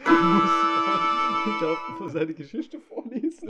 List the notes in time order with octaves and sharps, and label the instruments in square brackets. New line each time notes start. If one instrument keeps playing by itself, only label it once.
[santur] E4 B4 [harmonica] A4 D5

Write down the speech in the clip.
muss von, darf von seine Geschichte vorlesen.